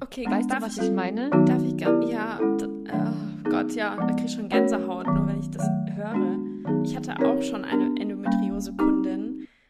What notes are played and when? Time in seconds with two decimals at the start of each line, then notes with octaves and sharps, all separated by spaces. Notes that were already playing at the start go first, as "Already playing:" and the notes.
0.25 G#3 B3 D4
0.78 G3 C4 F4 A4
1.32 D#3 F#3 B3 D#4 F#4
1.85 B3 E4 G4 A#4 D5
2.39 G#3 C#4 E4 A4
2.92 D#3 F#3 A3 D4
3.45 B3 D#4 G#4
3.98 F3 G#3 B3
4.52 A3 C#4 F#4 A#4 C#5
5.05 D#3 F#3 B3
5.59 D#3 F#3 A3
6.12 G#3 B3 D4 F#4
6.65 D#3 F#3 B3 D#4 G#4
7.19 C4 D#4 G4 A#4 C#5
7.72 B3 D4 G4 A#4
8.25 G3 A#3 C#4
8.79 C4 D#4 G4